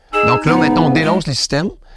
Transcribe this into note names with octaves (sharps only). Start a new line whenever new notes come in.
D#4 G#4 G#5 E6
G#2 C#3 B3 D#4 B4
G#3 D#4 F4